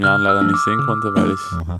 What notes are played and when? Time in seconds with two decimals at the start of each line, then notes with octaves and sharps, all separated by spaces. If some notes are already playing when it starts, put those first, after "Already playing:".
0.04 C#3 F6
0.29 E6
0.41 F3 A3 D4
0.54 D6
0.79 C#3
1.16 F3 A3 D4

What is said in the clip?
Jahren leider nicht sehen konnte, weil ich Aha.